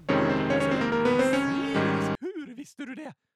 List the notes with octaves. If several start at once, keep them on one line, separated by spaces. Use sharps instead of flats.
F2 C3 D#3 G#3 C4 C#4 C#5
C4 C5
C#4 C#5
C#4 C#5
C4 C5
A#3 A#4
A#3 A#4
B3 B4
C4 C5
C#4 C#5
G#2 D#3 G3